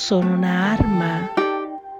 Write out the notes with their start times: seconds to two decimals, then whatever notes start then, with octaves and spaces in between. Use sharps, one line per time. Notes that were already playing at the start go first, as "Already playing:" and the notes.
0.22 A3 C4
0.63 D#2 A4
1.37 D#4 G4 D5